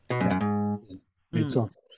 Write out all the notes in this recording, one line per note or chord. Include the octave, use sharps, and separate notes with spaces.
B2
F#2
F#2
G#2